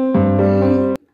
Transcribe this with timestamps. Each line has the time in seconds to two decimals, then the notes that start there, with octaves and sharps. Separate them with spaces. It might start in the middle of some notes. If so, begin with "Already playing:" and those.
Already playing: C4
0.15 G2
0.39 G3
0.62 C4